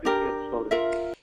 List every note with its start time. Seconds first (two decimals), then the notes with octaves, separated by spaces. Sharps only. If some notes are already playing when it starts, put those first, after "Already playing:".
0.05 D4 G4 A#4
0.71 F4 A#4 E5